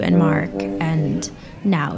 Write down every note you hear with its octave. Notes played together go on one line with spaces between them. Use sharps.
G2
G2
G2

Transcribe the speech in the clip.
and Mark, and now